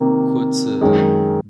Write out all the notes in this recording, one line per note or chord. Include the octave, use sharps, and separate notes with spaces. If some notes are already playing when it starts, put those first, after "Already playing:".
Already playing: C3 D#3 A#3
F#2 D#3 G#3